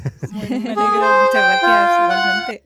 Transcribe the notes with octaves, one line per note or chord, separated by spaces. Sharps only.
G#4
C5
G5
F4
F#5